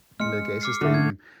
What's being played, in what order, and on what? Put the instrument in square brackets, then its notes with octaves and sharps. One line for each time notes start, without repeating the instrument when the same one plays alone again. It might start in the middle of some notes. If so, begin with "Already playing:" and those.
[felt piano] G#3 D#5 C6 [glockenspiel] F6 C#7
[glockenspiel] D6 F6 C7
[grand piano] D3 A3 [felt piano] E4 A4 E5
[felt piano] C#3 [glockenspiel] G#6